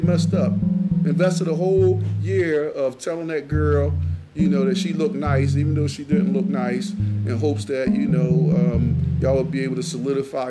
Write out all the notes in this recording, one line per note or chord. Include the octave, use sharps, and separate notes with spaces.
G#2 E3 F#3
F3 G3
F3 G3
E3 F#3
G#2
F2 D3
F#3 G#3
F#2 C#3
F#3 G#3
G#2
G#3 A#3
D#3 F3
D#3 F3
E3 F#3
E2 C3 D#3 F3